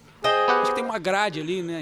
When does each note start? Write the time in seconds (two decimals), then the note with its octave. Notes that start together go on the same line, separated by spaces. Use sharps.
0.24 G#4 C5 D#5 G5
0.48 B3 G4 F#5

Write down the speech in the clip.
Acho que tem uma grade ali, né?